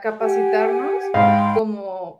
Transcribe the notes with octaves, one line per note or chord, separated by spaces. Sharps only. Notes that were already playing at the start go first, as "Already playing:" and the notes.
G4 F#5 G#5
G#2 F5 G5 B5 C6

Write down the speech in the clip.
capacitarnos como